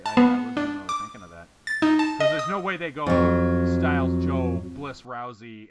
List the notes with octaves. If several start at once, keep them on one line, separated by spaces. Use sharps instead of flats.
A5
B3
D4
D6
A6
D#4
A5
D#5
D#6
F2 F#3